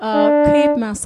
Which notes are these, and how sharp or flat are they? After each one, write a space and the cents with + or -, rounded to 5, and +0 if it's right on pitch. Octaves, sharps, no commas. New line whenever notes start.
D4 +5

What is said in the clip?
kaip mes